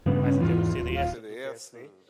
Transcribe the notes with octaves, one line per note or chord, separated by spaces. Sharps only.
G2 C#3 B3
C#4
E2 G#2 E3 F4
D#1
F5